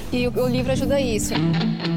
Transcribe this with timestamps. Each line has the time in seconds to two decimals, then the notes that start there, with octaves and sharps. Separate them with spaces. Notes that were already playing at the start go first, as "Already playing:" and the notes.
0.11 C2 C3 G3
0.42 C2 C3 E3 G3
0.74 G2 D3 G3 A#3 D4